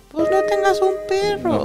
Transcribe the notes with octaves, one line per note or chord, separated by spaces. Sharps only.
G#4 D#5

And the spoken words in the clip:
Pues no tengas un perro.